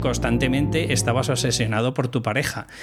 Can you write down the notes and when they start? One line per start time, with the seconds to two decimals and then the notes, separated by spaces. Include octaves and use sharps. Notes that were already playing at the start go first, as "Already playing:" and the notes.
Already playing: A#1 A2
0.21 F3
0.56 G#1 G#2
0.90 F#3
1.25 A#1 A#2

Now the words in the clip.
constantemente estabas obsesionado por tu pareja